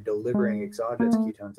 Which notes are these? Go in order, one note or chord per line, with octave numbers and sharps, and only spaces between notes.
G#3
A#3
A3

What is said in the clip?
delivering exogenous ketones